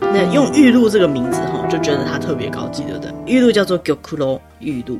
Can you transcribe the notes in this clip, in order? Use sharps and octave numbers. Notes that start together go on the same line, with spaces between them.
G3 F4 G4
E4
B3
B2
B3
B2
E4
B3
F4
E3 E4 F#4
G3
E3 F#4
F4
G#2 E4
D#4 F4
B3
G#2
B3
E3
D4
D3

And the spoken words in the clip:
那用玉露这个名字哈，就觉得它特别高级，对不对？玉露叫做 Gyokuro 玉露。